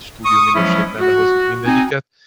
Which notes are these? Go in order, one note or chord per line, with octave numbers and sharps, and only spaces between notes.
C#6 D#6
F3 F#3 G#3 B3 C#4 E4
F#4
C4 D#4 G#5